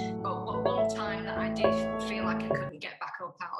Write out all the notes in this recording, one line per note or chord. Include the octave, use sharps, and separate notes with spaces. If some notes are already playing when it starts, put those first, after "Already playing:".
Already playing: A1 A2 F#3 A3 F#5
A2
A1
B4
C#5
A3 E5
A1
A1
E5
A1 C#5
A3
A1
C#3 C#5